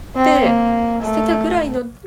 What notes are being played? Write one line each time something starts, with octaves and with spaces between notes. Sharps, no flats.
C4
A#3
A3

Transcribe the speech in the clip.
て捨てたぐらいの